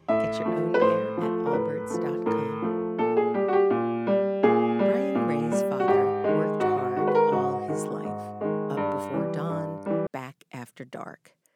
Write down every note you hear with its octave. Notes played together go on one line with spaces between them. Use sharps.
A2 E5
F3 A3
B4
A2 C5
F3 A3
A#4
A2 B4
F3 A3
A2 A#4
F3 A3
A#2 A4
G#4
G3 G4
F#4
G4
A#2
G3
A#2 G#4
G3
A#2
G3
F#4
G#2 G4
D#3 G#3
G#2 F#4
F#4
D#3 G#3 F#4
B4
A#4
G#2 F#4
D#3 G#3
G#2
D#3 G#3
G2
E3 G3
G2
E3 G3